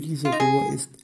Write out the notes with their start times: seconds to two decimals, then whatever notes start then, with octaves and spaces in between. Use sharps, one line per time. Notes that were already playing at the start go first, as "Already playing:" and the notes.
0.25 F4
0.32 D#4
0.40 G#4